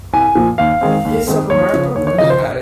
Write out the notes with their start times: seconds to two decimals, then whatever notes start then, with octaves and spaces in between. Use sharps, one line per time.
0.13 C2 G#5
0.35 A#2 F3
0.58 D#2 F5
0.81 D#3 G#3 C4
1.05 D#2
1.27 D#3 G#3 C4
1.50 D#2 C#5
1.73 C#3 F3
1.95 D#2 C#5
2.07 C#5
2.18 C#3 F3 D#5
2.30 C5